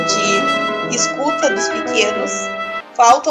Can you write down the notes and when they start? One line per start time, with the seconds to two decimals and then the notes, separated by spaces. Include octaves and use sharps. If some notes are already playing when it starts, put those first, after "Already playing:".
Already playing: D#3 E3 E5
0.09 G3
0.24 A#3
0.39 C#4
0.54 G#3
0.68 G#3
0.82 E3
0.97 D#4 E5
1.27 E5
1.42 G5
1.49 G4
1.56 E4 G#5
1.71 D#4 E5
1.86 B3 E5
2.00 G#3 E5
2.16 G3